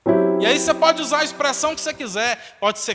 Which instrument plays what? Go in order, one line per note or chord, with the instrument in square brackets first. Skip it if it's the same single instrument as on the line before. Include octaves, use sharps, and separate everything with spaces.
[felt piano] F#3 C4 C#4 E4 G4